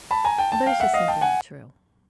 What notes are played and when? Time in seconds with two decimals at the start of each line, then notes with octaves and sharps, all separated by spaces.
0.11 A5 B5
0.24 G#5 A#5
0.38 G5 A5
0.52 G5 A5
0.66 F5 G5
0.80 E5 F#5
0.94 D#5 F5
1.08 G5 A5
1.21 F#5 G#5